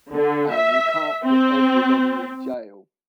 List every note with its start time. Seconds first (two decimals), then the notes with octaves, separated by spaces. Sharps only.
0.14 D3
0.53 E5
1.25 C4